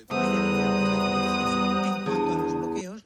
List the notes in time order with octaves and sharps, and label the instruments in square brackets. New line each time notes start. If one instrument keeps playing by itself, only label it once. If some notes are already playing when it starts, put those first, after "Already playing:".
[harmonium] E2 B3 C5 [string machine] G3 A#5 F#6 [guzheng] A3 [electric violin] D#6
[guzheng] E2 [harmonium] D4